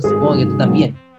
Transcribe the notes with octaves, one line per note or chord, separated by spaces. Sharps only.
G#1 G#4
G#2 F#3 A#3
G#1
G#2 F#3 A#3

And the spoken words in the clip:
Supongo que tú también.